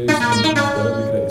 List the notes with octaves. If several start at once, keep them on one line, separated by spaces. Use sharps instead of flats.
D4
A#3
A#4
D#4
C#4